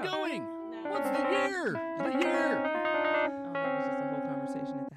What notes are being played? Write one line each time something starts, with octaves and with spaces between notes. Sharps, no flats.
D#4
E4
D4
C#4
C4
C#4
C4
C#4
E4
C#4
C4
C#4
D#4
C#4
D#4
F4
D#4
D4
D#4
D4
C#4
C#4
C4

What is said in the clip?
we go? going? No. What's the year? The year. Oh, that was just a whole conversation at the